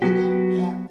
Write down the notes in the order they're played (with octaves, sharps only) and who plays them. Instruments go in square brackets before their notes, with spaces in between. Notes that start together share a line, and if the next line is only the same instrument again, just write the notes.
[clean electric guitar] F#3 B3 F#4 G4